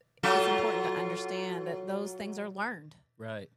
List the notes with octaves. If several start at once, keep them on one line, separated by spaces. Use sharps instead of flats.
F#3 F4 A4